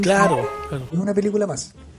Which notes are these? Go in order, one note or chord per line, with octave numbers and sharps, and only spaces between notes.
C6
E5
A5
C#5
G#4